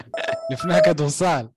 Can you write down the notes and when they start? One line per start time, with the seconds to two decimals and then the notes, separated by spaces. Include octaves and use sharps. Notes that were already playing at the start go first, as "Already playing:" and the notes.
0.14 E5
0.29 E5
0.60 E6
0.74 D#5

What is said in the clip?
לפני הכדורסל.